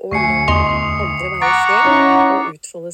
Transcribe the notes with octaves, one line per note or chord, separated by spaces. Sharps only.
D2 G#5 C#6 C7 C#7
E2 D#5 C6 D#6 F7
F#5 A#5 C#6 D6 A6 D7
C#4 D#4 E4